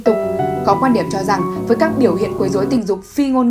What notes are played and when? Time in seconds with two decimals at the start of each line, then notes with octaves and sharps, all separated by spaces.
0.06 G3 E5
0.23 F#2
0.39 D3 F#5
0.56 B3
0.72 E3 B5
0.88 F#2
1.05 C#3
1.23 F#2
1.38 F#3 C#6
1.56 A1
1.72 A2
1.89 A1
2.05 G3
2.22 D2
2.38 C#3
2.56 B3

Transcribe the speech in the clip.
tục. Có quan điểm cho rằng với các biểu hiện quấy rối tình dục phi ngôn